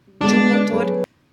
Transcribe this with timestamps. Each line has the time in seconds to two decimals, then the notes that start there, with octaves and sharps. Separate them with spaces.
0.21 D3 G#3 B3 D4 F#4
0.72 F#3 A3 D4 G#4 B4